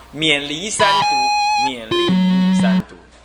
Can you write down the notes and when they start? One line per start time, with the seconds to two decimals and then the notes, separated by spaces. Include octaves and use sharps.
0.80 G#5 B5
1.02 G#5
1.92 F4
2.09 F#3
2.60 F#3